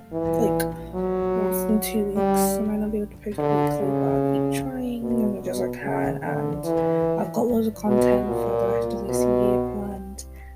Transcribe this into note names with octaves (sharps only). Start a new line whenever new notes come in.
E3
F#3
G3
D3
C#3
B2
B2
C#3
D3
E3
B2
A#2
B2